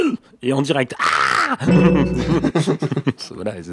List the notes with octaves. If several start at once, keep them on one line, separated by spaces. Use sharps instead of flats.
B1 D#3 F3 F#3 B4 E7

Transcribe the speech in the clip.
Et en direct. Ah voilà,